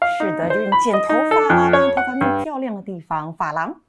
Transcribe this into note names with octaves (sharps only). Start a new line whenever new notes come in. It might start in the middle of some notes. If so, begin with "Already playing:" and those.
F5
D#4
C5
B5
D#5
D#4
A4
F2
C#5
F#5
G2